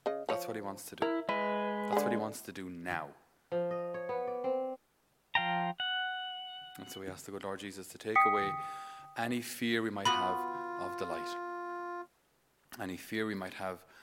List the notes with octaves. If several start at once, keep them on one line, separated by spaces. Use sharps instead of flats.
C#3 D#5
F3 C#5
E4 A#4
G#3 E4 B4
D3 G#4
F3
D#5
C#5
B3
D5
C4
F3 F5 G5 A#5
F#5
G5 D#6 B6 C#7
B3 F4 F#4 B4 B5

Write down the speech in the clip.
That's what He wants to do. That's what He wants to do now. And so we ask the good Lord Jesus to take away any fear we might have of the light, any fear we might have